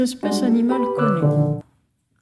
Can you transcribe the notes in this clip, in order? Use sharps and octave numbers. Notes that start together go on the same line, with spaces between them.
G3 G#3 D4 F#4
A4
G4 B4 B5
D3 B4 C#5 D6 E6 F#6
A#2 D3 D#3 F3